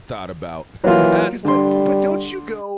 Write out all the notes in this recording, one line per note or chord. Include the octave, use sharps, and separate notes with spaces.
E3 F#3 A#3 F4
D3 G3 C6